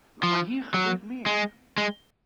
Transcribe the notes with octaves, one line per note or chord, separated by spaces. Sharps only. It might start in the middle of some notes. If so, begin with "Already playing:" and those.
F3
F#3
G#3
G#3